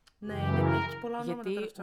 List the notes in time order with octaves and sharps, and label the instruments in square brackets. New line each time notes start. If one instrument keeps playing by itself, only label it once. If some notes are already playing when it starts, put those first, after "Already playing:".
[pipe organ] F#2 C#3 E3 G4
A#4